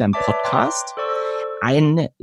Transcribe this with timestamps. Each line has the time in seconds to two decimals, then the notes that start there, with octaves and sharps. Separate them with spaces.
0.13 B4 C#5 D5 E5 A5 D6
0.44 G5 A#5 C6 D6 F#6
0.97 A4 C5 D5 C#6 E6